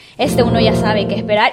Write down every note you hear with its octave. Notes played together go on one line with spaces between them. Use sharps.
A#1 D#2 B2 F3 A3